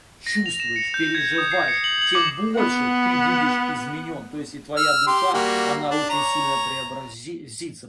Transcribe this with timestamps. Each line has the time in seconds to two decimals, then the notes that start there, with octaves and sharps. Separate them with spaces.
0.26 A#6
0.46 F7
0.60 E7
0.76 C#7
0.94 G6
1.15 G#6
1.38 D#6
1.51 C7
1.68 C#7
1.84 F#7
2.02 F#7
2.15 D6
2.55 B3 F#5
4.77 E6 F6
5.07 G4 C6
5.34 G3 A#3 F#4
5.91 D4
6.10 C#5 A#5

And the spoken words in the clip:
чувствуешь, переживаешь, тем больше ты будешь изменен. То есть и твоя душа, она очень сильно преобразится.